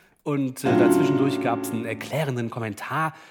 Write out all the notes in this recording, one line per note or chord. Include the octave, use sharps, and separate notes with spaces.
A2 C#3 F#3 D4 F4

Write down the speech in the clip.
und äh, dazwischendurch gab es einen erklärenden Kommentar